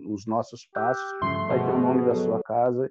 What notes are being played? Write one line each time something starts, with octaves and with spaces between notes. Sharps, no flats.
G4 E6 F#6 G6
G2 C#3 F3 A3 E5 C6
B2 F#4 G#4 C5
F#3 A4 D#5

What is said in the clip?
os nossos passos vai ter o nome da sua casa